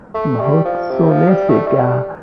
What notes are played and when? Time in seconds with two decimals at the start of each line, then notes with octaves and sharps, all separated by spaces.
0.14 A3
0.40 G3
0.65 F3
0.90 C3
1.10 F3
1.29 G3
1.49 A3
1.67 G3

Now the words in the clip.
बहुत सोने से क्या,